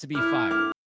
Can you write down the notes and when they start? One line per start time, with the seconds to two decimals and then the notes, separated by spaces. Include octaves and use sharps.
0.14 E4 D6 F6
0.51 D6 F6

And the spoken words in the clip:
to be fire.